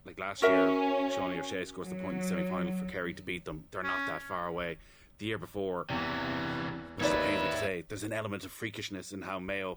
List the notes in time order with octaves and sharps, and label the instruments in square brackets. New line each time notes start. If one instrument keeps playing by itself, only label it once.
[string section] C#4 [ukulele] F#4 A#4 E5
[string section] F#3
[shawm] C#4
[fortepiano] E2 [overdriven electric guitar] C3 E3
[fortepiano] D#2 D#4 D5 [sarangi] B4 [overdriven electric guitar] C#5 E5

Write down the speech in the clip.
Like last year, Shawnee O'Shea scores the point in the semi final for Kerry to beat them. They're not that far away. The year before. Much as it pains me to say, there's an element of freakishness in how Mayo